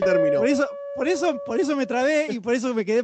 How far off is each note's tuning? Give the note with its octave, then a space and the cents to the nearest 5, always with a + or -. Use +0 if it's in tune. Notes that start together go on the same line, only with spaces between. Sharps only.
C#5 +35